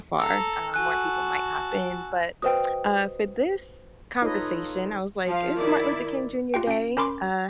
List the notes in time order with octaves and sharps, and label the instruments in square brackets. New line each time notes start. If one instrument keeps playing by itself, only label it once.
[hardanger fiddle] A4 A#5 [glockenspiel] E6
[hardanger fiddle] F#4 A5 [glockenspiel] G#5 F#6
[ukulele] F#4 D#5 G5 [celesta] B4 C5 D#6
[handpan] D#4 F4 A4 B4 C#5 D#5
[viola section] F3 F5
D#3 E4 D5
[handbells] F4 G4 G5
C#4 D7
C#4 A#4 B5 C6 D6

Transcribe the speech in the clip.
far, um, more people might hop in, but uh, for this conversation, I was like, "It's Martin Luther King Jr. Day. Uh,